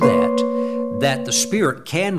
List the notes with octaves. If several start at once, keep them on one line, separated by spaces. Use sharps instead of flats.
A#3 B4 C#5 C6